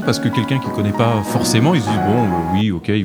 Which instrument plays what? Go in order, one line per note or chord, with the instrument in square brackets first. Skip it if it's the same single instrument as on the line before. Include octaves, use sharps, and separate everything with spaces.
[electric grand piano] D#3 A#3 C#4 F#6
B5
B2 G#3 D#4
A#5
G#5
A#5
A#2 F#3 B3 D#4
F2 D#3 F#3 G#5
F#5
G#5